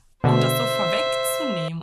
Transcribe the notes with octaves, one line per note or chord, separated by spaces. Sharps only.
B2 D3 C5 E5